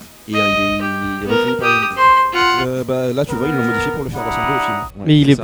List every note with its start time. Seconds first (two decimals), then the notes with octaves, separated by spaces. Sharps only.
0.33 D#5
0.81 G4
1.26 B3 A#4
1.60 G4 D#6
1.96 C5 C6
2.32 F4 F#5
3.29 B3 A#4
4.14 G3 D4 E4 F#5 A#5 D#6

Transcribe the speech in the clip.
et euh, il, est, il est recueilli par Yondu. Euh, bah là, tu vois, ils l'ont modifié pour le faire ressembler au film. Ouais, Mais il c'est est ça.